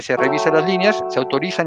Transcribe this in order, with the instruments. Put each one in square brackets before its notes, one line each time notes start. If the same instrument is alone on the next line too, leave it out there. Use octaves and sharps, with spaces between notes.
[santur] F#3 A3 E4 G5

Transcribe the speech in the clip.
se revisan las líneas, se autorizan